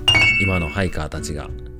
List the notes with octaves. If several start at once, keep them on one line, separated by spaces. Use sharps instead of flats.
F7
C#7
E7